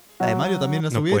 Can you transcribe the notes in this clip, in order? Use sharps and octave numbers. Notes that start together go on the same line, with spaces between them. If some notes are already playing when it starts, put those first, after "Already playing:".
F#3 F#4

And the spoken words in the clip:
La de Mario también la No subieron.